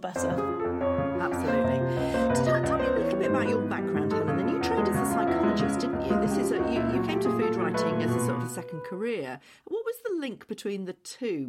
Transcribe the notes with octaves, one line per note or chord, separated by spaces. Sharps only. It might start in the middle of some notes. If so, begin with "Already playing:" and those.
F2 C5
C#3
G#4
F3
F2 A4
F2 C#5
C#3
F3
F2
A#3 C5
C3
F3
C#2
A#3 C5
C3 B4
F3 D#5
C#2 D5
B3 C5
E3 C#5
G3
C5
G#2
B3 B4
E3
G3
G#2
G#3 A4
C#3
F3
E2
G#3 G#4
C#3 F#4
F3 F4
E2 E4
G#3
C#3
F3
C#2
G#3 F4
C#3
G4
F3
F#4
C#2
A#2 E4
F#3 F#4
A3 G4
A#2 G#4
A#2 A4
F#3
A3 B4
A#2
B2